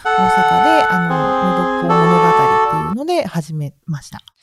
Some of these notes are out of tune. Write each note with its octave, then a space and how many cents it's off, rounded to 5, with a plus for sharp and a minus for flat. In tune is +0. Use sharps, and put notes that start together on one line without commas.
A4 -10 F#5 +5
C4 +0 G#4 +0
F#4 -5 A4 +0 D5 +0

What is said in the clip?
大阪で、あの、淀子物語っていうので始めました。